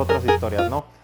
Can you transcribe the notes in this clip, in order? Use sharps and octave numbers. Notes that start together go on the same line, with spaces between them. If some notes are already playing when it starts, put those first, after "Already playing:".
Already playing: F2
G#4 A#4
F2 G#4 A#4
F4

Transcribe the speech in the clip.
otras historias, ¿no?